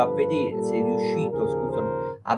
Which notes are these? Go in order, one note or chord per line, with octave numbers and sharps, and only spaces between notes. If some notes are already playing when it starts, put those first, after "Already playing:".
Already playing: G2 D3 F3 A4 B4
A#2 G3 A#3 G4 A4
D#2 C#3 F3 G#4 A#4
A#4 C5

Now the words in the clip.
a vedere, sei riuscito, scusami, a